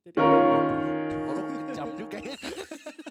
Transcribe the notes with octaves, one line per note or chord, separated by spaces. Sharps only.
D#3 C#4 F4 A#4 C#5